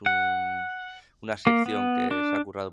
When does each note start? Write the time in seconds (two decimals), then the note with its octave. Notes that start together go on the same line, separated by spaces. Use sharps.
0.06 F#5
1.47 A#3
1.66 B3
2.11 D4